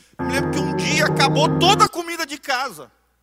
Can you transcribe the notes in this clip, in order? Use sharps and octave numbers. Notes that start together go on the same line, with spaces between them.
F2
D#3
F#3
F#3
D#3
D#3
D#3
F2
F4